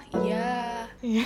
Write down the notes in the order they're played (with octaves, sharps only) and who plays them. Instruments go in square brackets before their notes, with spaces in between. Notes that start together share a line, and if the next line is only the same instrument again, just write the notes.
[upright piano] F#3 A3 B4